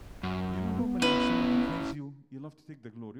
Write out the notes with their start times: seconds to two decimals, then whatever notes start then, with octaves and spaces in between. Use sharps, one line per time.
0.23 F#2
0.78 B3
1.02 C#4 E4 B4